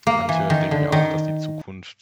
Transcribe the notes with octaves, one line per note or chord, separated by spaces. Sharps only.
A#3
E3
D#3
D3
D#3